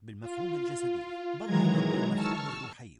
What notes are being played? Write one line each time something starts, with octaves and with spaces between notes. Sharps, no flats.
F4
D#3 E3 F#3 G#3 A#5 G#6
A5 C#6 E6 F6